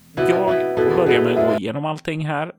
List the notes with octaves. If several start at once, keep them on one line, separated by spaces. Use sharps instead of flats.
B2 B3 E4 E5
B2 B3 E4 E5
B2 B3 E4 A4
G#4
A4
B2 B3 E4 G#4
G#3 D4 F4 E5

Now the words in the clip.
Jag börjar med att gå igenom allting här.